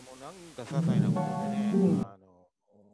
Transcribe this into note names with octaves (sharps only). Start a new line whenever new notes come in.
D#3 E3
B2 D3 D#3 F#3 G3 A3
C#5 F5 F#5 A5 C#6
G#3
F#3 A3 A#3 G4
A2